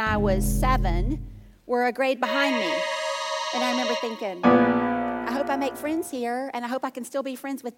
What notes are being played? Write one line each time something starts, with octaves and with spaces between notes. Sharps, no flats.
F1 G#2
C#5 D#5 A#5 B5 A#6 C7
A#1 B3 D5 G#5